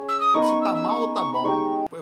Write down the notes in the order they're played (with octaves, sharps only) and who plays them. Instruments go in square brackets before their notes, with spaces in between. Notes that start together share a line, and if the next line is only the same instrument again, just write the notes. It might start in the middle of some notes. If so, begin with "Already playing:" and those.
Already playing: [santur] C#4 G#4
[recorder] E6
D#6
[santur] B3 D#4 A#4 D#5 [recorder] C#6
[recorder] B5
C#6
E6
E6
C#6
C#6
B5
[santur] G#3 D#4 G4 [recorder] C#6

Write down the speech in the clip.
Se tá mal ou tá bom, foi